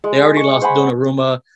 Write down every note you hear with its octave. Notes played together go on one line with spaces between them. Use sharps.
G#3
C#6
C5 F#5 G#5 B5